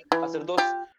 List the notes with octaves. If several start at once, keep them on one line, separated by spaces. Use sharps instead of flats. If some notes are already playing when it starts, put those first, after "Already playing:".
E3
F4 G4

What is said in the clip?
hacer, dos